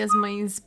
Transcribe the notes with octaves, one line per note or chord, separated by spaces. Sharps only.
D#6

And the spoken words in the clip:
as mães